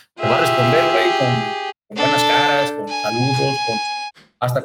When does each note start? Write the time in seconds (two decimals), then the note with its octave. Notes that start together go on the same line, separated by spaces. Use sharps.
0.20 F4 G4 G#4 E5
1.96 D4 A4
2.89 G#5